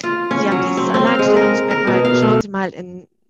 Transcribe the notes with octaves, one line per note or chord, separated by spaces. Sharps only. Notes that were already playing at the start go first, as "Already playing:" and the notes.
F4
C#4
F#3
C4
C4
F5
G#3
A#4
A#4
B2
F5
A3